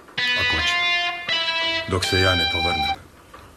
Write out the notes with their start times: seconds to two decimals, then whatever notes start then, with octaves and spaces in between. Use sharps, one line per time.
0.19 B3
0.59 F4
1.29 E5 B5
2.04 G5